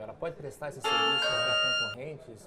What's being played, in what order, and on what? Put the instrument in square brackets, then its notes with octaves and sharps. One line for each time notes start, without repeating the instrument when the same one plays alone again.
[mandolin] A#3 C#4 A4 [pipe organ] F6
[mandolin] C#5 G6 [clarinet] D#5